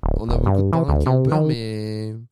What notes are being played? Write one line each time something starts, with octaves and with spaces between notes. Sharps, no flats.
D1
D#1
G2
E3
D2
C3
D#3